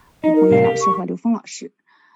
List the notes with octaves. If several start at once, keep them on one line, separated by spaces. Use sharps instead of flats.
D#4 D#5
A#4
A2 C3 F5
G4
C#6